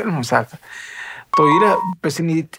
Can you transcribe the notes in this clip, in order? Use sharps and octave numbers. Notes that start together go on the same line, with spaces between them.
C#6
B5
A#5